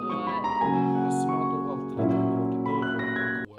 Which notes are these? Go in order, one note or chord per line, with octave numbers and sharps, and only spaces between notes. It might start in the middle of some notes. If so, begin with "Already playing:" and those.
Already playing: B2 G#3 B3 D#4 D#6
C#6
B5
A#5
C#3 F#3 A#3 G#5
F#5
C#6
A#2 F#3 A#3 C#4 E4
B5
F#6
A#6
G#6